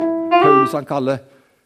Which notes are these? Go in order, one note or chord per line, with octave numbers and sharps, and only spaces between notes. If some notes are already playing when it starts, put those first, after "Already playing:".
Already playing: E4
F4
G4